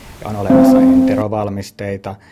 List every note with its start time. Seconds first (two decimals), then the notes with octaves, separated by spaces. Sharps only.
0.50 C4